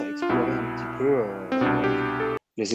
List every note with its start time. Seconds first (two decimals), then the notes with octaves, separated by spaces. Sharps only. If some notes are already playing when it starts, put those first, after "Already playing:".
Already playing: D4
0.22 F4
0.29 C2 B2 E4
1.52 C4
1.61 C2 B2 D4
1.84 G4
2.20 A4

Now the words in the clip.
à explorer un petit peu euh, les